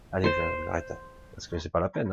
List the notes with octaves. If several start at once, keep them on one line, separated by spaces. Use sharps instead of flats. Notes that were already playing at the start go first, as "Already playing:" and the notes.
C5 C6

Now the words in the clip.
Allez, j'arrête. Parce que c'est pas la peine.